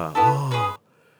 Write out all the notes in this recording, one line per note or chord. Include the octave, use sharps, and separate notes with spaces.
B3 E4 A4
C#4 G#4 B4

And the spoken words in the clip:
här, ah,